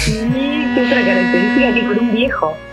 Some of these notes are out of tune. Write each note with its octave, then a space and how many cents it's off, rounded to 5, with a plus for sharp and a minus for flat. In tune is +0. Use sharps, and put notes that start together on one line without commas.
B3 -25